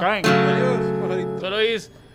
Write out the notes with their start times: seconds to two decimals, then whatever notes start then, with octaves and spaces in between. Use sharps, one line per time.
0.24 C#3 F#3 A3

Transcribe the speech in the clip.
caen. Adiós, pajarito. Solo dices...